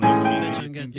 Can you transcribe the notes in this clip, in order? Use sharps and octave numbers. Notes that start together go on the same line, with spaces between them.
A2 E3 G#3 C#4 G#5
G5